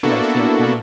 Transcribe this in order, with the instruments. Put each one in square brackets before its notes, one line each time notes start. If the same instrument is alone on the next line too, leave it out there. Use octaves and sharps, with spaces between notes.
[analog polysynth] A#3 B3 D4 E4 F#4 A4